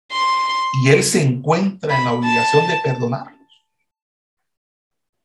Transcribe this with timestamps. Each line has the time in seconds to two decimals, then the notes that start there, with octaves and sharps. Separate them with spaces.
0.12 C6
1.90 B5
2.25 A5